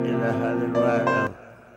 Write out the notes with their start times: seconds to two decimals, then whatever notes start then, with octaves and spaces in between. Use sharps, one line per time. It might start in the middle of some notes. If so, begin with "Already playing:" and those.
Already playing: C3 F3 A#3
0.13 C3
0.34 C3
0.54 F3
0.75 A#3 D5
0.96 C3
1.07 C5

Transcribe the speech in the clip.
إلى هذا الواعظ